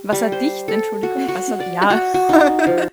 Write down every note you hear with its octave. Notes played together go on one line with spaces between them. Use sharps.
G3
C5
A4
F#4
F#4
D5
F#4
F#4
D#4
F3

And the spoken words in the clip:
Wasserdicht, Entschuldigung. Wasser, ja.